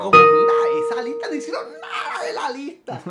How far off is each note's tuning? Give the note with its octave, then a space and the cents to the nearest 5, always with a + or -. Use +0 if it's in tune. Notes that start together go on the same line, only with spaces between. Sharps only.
A#4 +0 D#6 +0